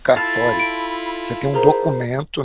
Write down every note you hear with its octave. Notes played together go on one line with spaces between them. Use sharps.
E4 F4 A4 F5 A5 B5
D7
G#4 A#4 C5 A#5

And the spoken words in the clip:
cartório. Você tem um documento,